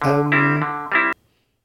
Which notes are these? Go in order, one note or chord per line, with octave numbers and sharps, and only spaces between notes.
D3
G3 C4 E4
D3
G3 C4 E4